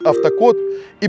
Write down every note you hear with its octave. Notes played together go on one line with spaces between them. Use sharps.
F4
A#4
G4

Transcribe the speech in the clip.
автокод и